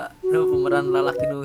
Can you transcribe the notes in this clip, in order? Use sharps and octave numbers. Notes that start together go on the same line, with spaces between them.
F#4
F4
F#4
B4
D#5